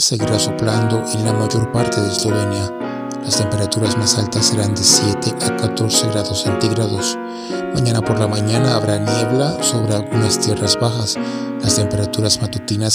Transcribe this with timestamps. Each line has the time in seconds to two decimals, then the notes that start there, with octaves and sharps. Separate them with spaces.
0.19 D#3 F#3 B3 D#4
0.71 A#3 D#4 F#4 A#4
1.24 C#3 G#3 B3 F#4 B4
1.76 F#3 A#3 F4 A#4 D#5
2.28 B3 F4 B4 D#5
2.80 B2 G#3 C#4 G#4
3.32 A#2 G#3 D#4 G#4 B4
3.84 B2 A#3 F4 B4
4.37 A#2 F3 A#3 C#4
4.88 C#3 F3 B3 F#4
5.41 F3 A#3 C#4 F#4 A#4
5.94 B3 D#4 G#4
6.45 F#3 A#3 F4 G#4 C#5
6.97 A#3 F4 B4
7.50 F#3 C#4 F4
8.02 A#2 G#3 D#4 F#4 A#4
8.54 D#3 G#3 D#4 G#4 D#5
9.06 B3 D#4 F#4 A#4
9.59 C#3 G#3 D#4 G#4
10.11 C#3 F#3 A#3 F4 G#4
10.63 G#3 D#4 A#4 D#5
11.15 B2 A#3 C#4
11.67 B2 G#3 D#4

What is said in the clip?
seguirá soplando en la mayor parte de Eslovenia. Las temperaturas más altas serán de 7 a 14 grados centígrados. Mañana por la mañana habrá niebla sobre algunas tierras bajas. Las temperaturas matutinas